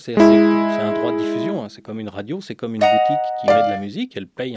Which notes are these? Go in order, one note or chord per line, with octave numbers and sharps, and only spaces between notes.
G#3 E4
D#5 F#5 A#5
D5 F5